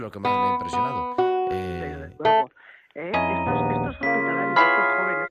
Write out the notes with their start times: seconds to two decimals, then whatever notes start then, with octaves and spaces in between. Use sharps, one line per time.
0.25 B3
0.73 B3
1.18 F#4
2.25 A3
3.14 F2 C#4 E4 D#5 A#5 D#7
3.46 A#1 D#2 B3
4.03 C#3 A#3 F4 B6
4.56 B3 E4 G#4 C#5 B5 F6 B6 C7